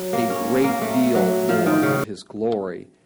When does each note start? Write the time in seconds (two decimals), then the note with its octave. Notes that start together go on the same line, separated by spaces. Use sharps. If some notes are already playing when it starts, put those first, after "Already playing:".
Already playing: F#3
0.13 A#3
0.30 C#4
0.64 A#3
0.81 A3
1.15 F#3
1.49 F3
1.66 D#3
1.83 C#3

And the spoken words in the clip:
a great deal more of His glory